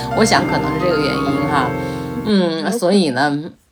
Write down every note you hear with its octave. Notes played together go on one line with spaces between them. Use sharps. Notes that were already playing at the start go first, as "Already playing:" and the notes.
Already playing: C2 A#2 F#5 A5
F5
C2 C3 D#3 F5
A5
C6
D#6
F6
D#6
C#6
F2 C3 D#3 F5
C#5
A4
C5
C5